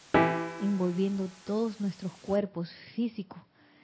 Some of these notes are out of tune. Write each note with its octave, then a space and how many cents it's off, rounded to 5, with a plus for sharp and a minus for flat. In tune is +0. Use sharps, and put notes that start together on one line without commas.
E3 +25 E4 +0 G4 +0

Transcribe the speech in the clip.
envolviendo todos nuestros cuerpos físico,